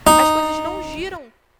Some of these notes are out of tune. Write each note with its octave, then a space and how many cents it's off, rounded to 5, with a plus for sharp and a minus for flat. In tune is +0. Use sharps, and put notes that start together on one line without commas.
D#4 -5